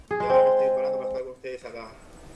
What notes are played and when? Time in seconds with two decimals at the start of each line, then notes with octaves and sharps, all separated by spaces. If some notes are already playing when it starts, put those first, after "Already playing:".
0.11 G#4
0.20 G#3
0.30 C4